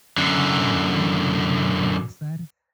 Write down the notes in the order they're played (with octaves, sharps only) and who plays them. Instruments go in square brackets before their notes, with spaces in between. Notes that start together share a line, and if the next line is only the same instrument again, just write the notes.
[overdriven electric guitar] F#2 D3